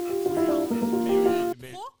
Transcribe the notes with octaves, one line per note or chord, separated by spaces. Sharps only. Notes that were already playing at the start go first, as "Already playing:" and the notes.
Already playing: F4
G4
F4
E4
D4
A#3
A#3
F4
G4
F4